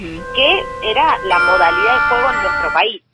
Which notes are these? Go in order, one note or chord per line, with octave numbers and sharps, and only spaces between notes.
B4 C5
D4 D#6 F6 D7
G#3 C#4 D5 B6